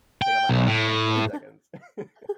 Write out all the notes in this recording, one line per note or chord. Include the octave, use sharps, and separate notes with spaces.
G5
B1
A2